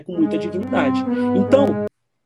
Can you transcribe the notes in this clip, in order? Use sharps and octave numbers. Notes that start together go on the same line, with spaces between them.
G2 G#3
C4
G#2 B3
G#3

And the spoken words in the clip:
Com muita dignidade. Então,